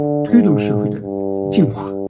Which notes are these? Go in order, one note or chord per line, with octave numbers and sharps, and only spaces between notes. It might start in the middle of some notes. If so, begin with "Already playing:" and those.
Already playing: D3
G#2
G2
G2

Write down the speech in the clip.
推动社会的进化。